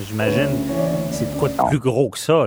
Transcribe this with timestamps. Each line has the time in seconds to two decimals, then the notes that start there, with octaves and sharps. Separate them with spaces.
0.19 B4
0.27 D2 C#5
0.49 C#3
0.69 E3 C#5
0.78 D5
0.87 C#5
0.90 D2
1.11 D2 D5
1.32 C#3 D5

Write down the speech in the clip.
J'imagine c'est de quoi de plus gros que ça.